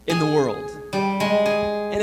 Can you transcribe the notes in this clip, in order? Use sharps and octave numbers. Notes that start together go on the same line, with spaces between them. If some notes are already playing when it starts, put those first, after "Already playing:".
G#4
G3
G#3
G#4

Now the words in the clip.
in the world. And